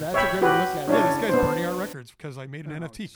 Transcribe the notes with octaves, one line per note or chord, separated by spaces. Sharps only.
C#5 E5 G5 B5
F#4 G4 B4
C#4 D4 E4 C#5
B3 D4 C5